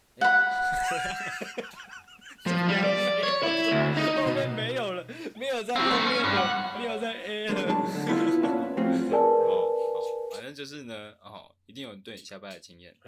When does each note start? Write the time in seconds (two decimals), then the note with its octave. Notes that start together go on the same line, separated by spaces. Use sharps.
0.21 F#5 B5
2.46 F3
2.68 G3
2.84 D5
3.23 C#5
3.43 E4
3.72 D2
3.97 D#4
4.26 B2
5.76 F#3 C4
5.89 A3 C4
6.07 C#4
6.24 G2
6.37 F#5
7.49 G#3 A#3 D4
7.65 A2 D3 F#3 G#3 D4 A5
7.95 D3
8.08 B3 E4 F4
8.43 A#3 C#4 D4 B4 E5 A5
8.77 F3 A3 C4 C#4 F4 F#4
9.11 G#4 A#4 B4 D5 G#5 A5